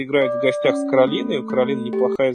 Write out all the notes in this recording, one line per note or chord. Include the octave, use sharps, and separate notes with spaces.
D5
C#4
A3
A3
G4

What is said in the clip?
играют в гостях с Каролиной, у Каролины неплохая